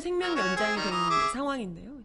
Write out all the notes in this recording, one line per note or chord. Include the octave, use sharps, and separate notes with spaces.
F#3 A#4
C#4 F#4 C#5
C4 G#4 G#5
D#3 G3 A#5
E3 A#5 D#6
G#4 E5 D6